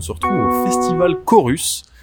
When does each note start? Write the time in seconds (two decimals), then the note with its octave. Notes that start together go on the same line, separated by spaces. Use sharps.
0.23 B3 F#4 C#6